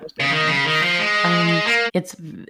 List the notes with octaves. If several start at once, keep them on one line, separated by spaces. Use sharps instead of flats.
C#3
D#3
C#3
D#3
F3
G#3
A#3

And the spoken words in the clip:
vorstellen kann. Ähm, jetzt